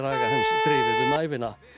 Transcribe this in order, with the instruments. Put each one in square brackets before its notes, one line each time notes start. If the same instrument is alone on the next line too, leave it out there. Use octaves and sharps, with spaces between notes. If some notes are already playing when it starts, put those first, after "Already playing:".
[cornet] A4